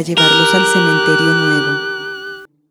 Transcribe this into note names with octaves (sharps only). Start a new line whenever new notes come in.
G4 A#4 F#6